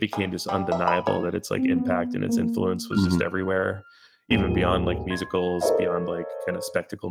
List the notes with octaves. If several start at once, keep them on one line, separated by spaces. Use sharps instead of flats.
G#3
G3
E5
B5
C#5
C4
B3
A#3
F6
D#1 B1 G#2 F3 D#7 G7
C6 G#6
A4 A#4 C5 C#5 D#5 F5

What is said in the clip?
became just undeniable that its like impact and its influence was mm-hmm. just everywhere, even beyond like musicals, beyond like kind of spectacle